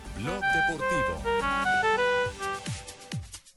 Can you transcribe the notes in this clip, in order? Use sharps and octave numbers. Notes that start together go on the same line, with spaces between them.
B3
G5
C5
A#4
C#4
F#5
A4
B4
G4